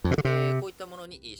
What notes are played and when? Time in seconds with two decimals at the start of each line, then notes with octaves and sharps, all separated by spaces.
0.04 F2
0.11 B2
0.18 D3
0.25 C3